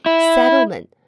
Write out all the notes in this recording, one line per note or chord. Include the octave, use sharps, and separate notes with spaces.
E4